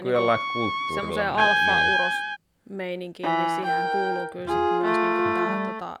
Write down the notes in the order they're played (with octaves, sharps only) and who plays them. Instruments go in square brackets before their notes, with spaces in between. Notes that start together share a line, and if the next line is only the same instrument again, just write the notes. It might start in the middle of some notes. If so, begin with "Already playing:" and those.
[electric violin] C#6
G#5 G6
[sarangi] E3
[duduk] A#4 [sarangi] G5
[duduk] F4 [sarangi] G#4
[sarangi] A3
[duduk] G3